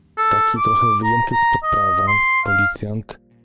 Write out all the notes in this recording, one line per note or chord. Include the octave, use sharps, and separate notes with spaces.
A4
D6
A#5
A#5
D#5
C6
F5